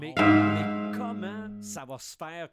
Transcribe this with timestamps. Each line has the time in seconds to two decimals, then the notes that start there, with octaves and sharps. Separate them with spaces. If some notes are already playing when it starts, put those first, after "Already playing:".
0.17 G#2 E5 F5